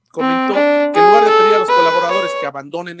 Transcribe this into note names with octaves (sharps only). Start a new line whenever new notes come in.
C4
D4
G#4
A4
B4
C#5